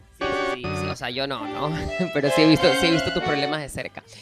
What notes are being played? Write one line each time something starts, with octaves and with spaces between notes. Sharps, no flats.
C#4 D4 F#4 G4 C#5
F#2 D3 D#6
D4 G4
E5
C5 D5 E5 G#5 C6
C#4 C5 F5 F#5 C6 G6
E5 F5 F#6
A3 F#4 D5 F#5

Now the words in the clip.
Sí, sí, sí, sí, o sea, yo no, ¿no? Pero sí he visto, sí he visto tus problemas de cerca.